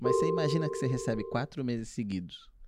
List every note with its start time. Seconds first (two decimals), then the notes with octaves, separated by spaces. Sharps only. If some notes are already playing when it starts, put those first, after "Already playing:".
0.05 F#4 G4 A4 A#4 C6